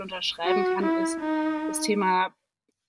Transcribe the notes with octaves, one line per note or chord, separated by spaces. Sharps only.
F#4
E4
D#4